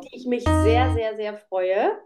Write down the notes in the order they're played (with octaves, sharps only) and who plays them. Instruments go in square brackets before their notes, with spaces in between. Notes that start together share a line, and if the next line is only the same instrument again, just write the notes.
[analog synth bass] F2 [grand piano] D#4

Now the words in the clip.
die ich mich sehr, sehr, sehr freue.